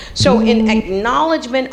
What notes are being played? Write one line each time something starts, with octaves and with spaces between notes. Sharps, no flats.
A2
F#3
A3